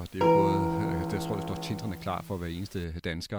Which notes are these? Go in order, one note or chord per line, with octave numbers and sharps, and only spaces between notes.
C#2 E3 A#4 B4